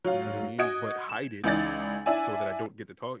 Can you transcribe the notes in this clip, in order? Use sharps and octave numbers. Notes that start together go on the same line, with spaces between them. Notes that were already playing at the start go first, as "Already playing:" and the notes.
F#3 F4
F#4 D#5 G#6 D7
E7
C#2 E3 D#4 D5 A6
D4 E4 D5 E5 G#5